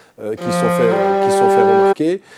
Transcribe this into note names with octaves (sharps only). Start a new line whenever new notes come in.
F3
G3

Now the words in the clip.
euh, qui, sont fait, qui sont fait remarquer.